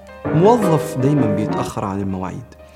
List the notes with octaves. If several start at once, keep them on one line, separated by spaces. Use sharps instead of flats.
A#1 G#2 A#4
A3 C5 G#5
D#4 G4 B4 C5 D#5 D6
G3 D4
D3 D#3 D4
F#2 F3 F#4 A#5